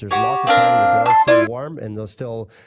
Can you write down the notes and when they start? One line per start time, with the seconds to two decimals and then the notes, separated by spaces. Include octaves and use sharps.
0.11 F#4 G4 C#5
0.47 C4 D4 A#4 F5
1.06 A5 C6 E6
1.28 E4 F4 D5